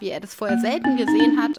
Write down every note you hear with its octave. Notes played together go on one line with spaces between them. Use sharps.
A#3
C4
D#4
D4